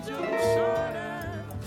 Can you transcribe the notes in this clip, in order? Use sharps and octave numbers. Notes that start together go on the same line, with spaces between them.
F4 A4 A#4 E5